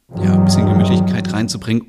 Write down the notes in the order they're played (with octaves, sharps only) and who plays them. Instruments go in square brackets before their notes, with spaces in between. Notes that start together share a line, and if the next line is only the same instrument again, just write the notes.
[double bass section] E2 G2 D#3 F#3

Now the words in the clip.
ja, ein bisschen Gemütlichkeit reinzubringen.